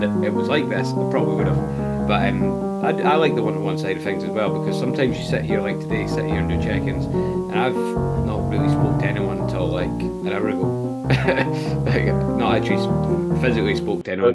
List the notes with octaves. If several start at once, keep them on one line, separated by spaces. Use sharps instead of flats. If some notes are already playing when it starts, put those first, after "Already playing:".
Already playing: G#2
F#3
A#3
C3
C3
G3
D#3
C#2
C#2
G#3
C#2
B3
G3
G3
G3
F#3
D#3
D#3
D#3
D#3
G3
G3
D#3
G3
D#3
E1
D#2
G3
D#3
G#1
D#3
E2
F1
C#3
F1
F#3
F#3
F#3
A#3
F#1
F#1
F#1
D3
B1
B1
G3
B1
D#3
A#1
F#3
F#3
C4
B2
C4
C2
C3
D#3
C#2
C#2
G3
C4
A#2
G3
D#2
F3
D#2
D#2
F3